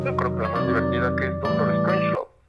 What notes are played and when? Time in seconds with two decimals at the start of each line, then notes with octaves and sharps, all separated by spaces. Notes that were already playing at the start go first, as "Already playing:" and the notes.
Already playing: F2 C3 D#3 F#3 D#5
0.45 C#5
0.56 F2 C3 D#3 F#3 D5
1.45 A2 E3 G3 D5
1.89 D5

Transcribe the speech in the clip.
yo creo que la más divertida, que es Doctor Strangelove,